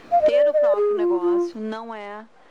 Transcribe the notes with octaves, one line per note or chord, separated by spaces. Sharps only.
F5
D#5
D5
D#5
D5
G#4
F4
F4